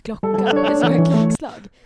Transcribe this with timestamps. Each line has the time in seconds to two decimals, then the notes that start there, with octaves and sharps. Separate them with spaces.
0.23 G3 A4
0.34 G3 A4
0.53 D4 C#5
0.69 D4
0.83 E3
0.98 E3
1.14 A3